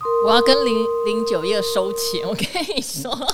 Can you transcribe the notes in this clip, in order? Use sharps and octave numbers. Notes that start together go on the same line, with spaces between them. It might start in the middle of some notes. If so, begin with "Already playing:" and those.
A#4 C6 D#6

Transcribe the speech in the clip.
我要跟零零九一二收钱，我跟你说，